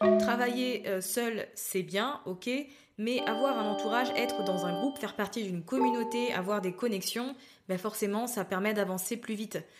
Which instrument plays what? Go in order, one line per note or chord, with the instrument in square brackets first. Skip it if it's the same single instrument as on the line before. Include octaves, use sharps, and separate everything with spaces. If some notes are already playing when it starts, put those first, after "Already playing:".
[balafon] G#3 F#4 E5
[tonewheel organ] D4 G4 G6
[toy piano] G4 A#4 A5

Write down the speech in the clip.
travailler euh, seul, c'est bien, ok, mais avoir un entourage, être dans un groupe, faire partie d'une communauté, avoir des connexions, ben forcément, ça permet d'avancer plus vite.